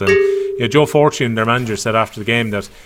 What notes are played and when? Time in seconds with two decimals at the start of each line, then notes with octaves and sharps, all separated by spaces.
0.07 G4 G#4 G#6 A#6 C#7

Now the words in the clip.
And you know, Joe Fortune, their manager, said after the game that